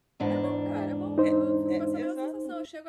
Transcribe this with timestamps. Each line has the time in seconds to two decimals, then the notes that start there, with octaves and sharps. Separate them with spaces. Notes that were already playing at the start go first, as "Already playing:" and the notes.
0.20 E2 G#2 D4
1.18 D#4 C5